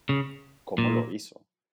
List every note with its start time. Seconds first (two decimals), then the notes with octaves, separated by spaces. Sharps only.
0.09 C#3
0.78 A#2